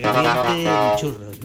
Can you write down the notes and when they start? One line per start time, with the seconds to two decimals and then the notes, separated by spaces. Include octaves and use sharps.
0.04 G#2
0.14 B2
0.24 A#2
0.34 B2
0.43 A#2
0.65 G#2